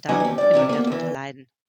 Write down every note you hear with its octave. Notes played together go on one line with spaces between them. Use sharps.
G2 E3 F#3 D4 D#5 G#5
D#2 C4
G2 D5
F2 C3 E4
A#3 B3
E2 E3